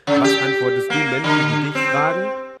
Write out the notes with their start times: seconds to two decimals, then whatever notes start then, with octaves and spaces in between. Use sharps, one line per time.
0.07 C#3
0.24 G4
0.90 A#3
1.24 D3
1.75 C4